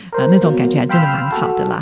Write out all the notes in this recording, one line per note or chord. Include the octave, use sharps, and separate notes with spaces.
A#4 C5
B2 F#3 A#3
F5 G5 B5 C6 E6 F6
F#4 A4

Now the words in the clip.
呃那种感觉还真的蛮好的啦。